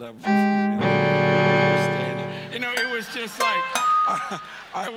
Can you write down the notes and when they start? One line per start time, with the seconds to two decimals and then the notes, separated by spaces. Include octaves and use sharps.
0.24 G#3 G4
0.78 A#2 D3 F#3 G3 G#4
2.77 G6
3.40 C5
3.75 D#6